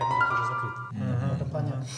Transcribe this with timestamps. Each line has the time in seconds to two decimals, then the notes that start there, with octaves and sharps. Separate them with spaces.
0.01 A#5
0.11 B5
0.21 F6
0.30 D6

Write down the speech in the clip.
Америки уже закрыт. В этом плане